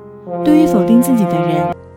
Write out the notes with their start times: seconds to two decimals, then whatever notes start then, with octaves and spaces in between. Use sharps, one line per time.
0.28 F3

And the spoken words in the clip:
对于否定自己的人，